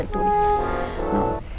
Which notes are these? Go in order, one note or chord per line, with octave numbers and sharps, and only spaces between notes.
G#4
A#1 F#2 B2 F3
E3 F#3 A3 D4 A4